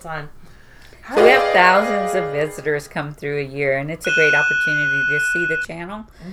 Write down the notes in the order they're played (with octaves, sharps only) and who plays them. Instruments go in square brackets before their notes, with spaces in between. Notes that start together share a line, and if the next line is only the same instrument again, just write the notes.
[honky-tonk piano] G#4 B4 D5 D#5 F5 G5
[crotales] F#6 D#7 E7 G7